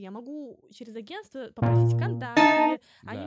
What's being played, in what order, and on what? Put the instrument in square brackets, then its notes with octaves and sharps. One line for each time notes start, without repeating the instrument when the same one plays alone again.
[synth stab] A#2
[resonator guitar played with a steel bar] D#4 [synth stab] A5